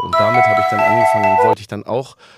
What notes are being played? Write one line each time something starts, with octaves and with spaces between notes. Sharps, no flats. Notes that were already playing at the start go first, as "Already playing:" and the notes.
Already playing: B5
E5 E6
F#5
E6
A5
F#5
A5
B4